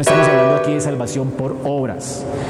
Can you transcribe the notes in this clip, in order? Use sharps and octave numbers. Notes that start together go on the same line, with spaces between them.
F#4 G4 A#4 B4 C#5 E5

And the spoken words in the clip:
estamos hablando aquí de salvación por obras,